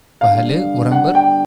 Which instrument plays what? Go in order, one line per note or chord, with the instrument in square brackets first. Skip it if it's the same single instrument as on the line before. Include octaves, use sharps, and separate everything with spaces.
[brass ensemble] G2 D3 G3 B3 D4 [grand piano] F5
[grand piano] F#5
G5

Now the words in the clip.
pahala orang berpuasa.